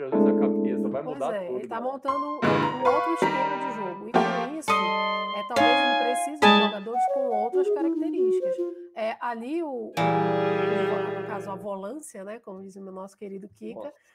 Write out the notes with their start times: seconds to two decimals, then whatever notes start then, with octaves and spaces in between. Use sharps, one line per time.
0.12 G#3 A3 C4 D4 E4 A4
2.08 C6
2.42 G2 A#2 D3 E3 G#3
2.63 A#5
2.85 B4 F5 C#6
3.22 D#3 G3 A#5 B6
4.14 F3 A3 A#3 F4 G4
4.68 G3 A4 D#5 C6
5.56 D#4 F4 C#5 G#5
6.42 G3 G#3 E4 G#4 D#5 G#5 A5
6.94 F#5
7.09 C#5
7.30 F#5
7.52 F#4
7.65 G#4
7.79 E4
7.96 D#4
8.16 F#4
8.41 C5
8.58 F4
9.97 A#2 E3 G3 G#4